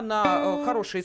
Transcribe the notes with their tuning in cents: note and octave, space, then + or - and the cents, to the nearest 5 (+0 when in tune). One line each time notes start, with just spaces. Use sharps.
D4 -20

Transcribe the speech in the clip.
на э, хорошие